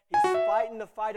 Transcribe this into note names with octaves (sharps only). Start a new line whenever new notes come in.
G#5
F#4
E5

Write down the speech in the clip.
he's fighting the fight